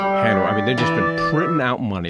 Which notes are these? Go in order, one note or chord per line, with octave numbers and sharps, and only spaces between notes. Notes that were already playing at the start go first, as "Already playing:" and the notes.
Already playing: G3
E5
D5
B4
D5
E3
E5